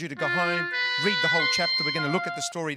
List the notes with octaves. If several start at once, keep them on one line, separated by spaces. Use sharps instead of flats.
F4
B4
C6
F5